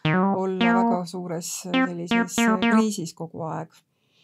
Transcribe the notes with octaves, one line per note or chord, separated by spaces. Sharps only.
D#3
F#3
G3
A#3
C4
A#3
A#3
A3
A#3
A3